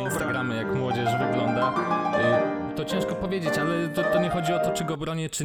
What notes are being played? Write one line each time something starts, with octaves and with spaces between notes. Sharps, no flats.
G2 D#3 G3 D4 G6
F6
G2 D#3 G3
G5
F5
C3 D#3 G#3 D4
G5
C6
A#2 F3 G#3 D4 D6
G#5
G5
D5
D#5
D#3 G3 A#3 D4 G5
G#2 D#3 G3 A#3 C5
A#2 G3 D4 D5
D5
D#3 G#3 D#4 D#5
G5
F5
F5
D#3 G3 A#3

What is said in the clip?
na Instagramy, jak młodzież wygląda, y, to ciężko powiedzieć, ale to, to, nie chodzi o to, czy go bronię, czy